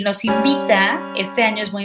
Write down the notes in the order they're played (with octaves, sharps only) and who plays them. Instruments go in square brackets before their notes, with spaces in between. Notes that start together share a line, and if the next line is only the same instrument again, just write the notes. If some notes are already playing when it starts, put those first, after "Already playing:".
[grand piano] G3 C#4 G#5